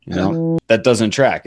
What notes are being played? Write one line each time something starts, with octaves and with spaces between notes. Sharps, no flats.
E3